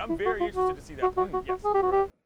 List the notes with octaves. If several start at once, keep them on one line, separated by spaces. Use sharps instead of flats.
E4
F#4
F4
F#4
F#4
F#4
F#4
F#4
G#4
G4
F#4
G4